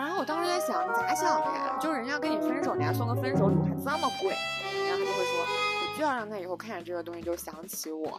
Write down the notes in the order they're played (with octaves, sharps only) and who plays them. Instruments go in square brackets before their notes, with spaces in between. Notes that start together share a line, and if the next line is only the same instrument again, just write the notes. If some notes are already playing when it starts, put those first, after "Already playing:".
[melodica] G#5
G4
D#5
F#4
A#4
F#5
D#4
C#4
C4
[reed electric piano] B4
D#4 F4 E5
F#4
A2 C#4 F#5 C6
G4 C#5
F#2 D#3 F#3 G3 C4 C#4
[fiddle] G5
E5
G4
B4
G#4